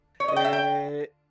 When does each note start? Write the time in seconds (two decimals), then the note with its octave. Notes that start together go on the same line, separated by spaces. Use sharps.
0.20 C#5
0.28 D#5
0.36 G5
0.45 E5
0.53 G5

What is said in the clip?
é,